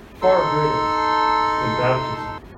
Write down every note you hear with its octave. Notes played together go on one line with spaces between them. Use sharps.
D#4 A4 C6 E6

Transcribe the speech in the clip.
far greater than baptism